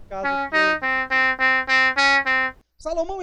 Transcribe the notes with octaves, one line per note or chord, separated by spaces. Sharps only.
C#4
D#4
C4
C4
C4
C4
C#4
C4